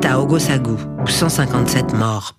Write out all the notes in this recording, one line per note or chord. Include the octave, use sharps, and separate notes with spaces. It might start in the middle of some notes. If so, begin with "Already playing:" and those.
Already playing: G1 G2 D3 F#3 A3 D4 F#4
C#4 E4
D2 D3 A3 D4
C#2 B2 G3 B3
F#4
E1 D2 C#3 F#3 B3 E4 G4